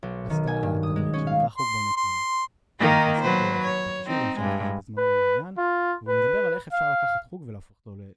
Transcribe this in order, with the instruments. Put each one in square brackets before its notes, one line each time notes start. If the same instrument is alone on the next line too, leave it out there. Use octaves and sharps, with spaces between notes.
[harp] B1
D#3
G#5
G2
D#6
G#3
C#4
F5
[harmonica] C6
C6
[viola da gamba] D#3 A#3 D#4
F#3 B4 C5
C#5
C4 D#4
G2 G#3
[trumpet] B4
F4
B4
F5